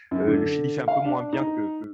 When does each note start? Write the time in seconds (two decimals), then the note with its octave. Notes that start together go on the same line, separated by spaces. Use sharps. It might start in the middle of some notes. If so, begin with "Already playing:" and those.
0.11 F#2
0.28 D3
0.88 F5
1.05 D4
1.33 D#4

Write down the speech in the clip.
le Chili fait un peu moins bien que,